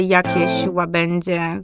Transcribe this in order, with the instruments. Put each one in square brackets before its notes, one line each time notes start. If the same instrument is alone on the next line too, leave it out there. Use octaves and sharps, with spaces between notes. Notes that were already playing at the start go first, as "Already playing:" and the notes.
[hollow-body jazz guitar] F2 [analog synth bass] A2 [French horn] C4 [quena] G5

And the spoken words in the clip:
jakieś łabędzie,